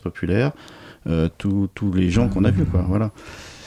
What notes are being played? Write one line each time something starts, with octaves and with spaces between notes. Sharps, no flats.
G2
E2 C#3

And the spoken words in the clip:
populaires, tous les gens qu'on a vus, quoi. Voilà.